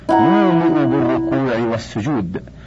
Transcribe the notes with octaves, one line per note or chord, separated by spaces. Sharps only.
E4 F#5 A#5